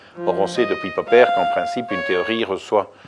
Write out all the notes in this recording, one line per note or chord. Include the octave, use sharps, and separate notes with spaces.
F3
D#5
F5
C#5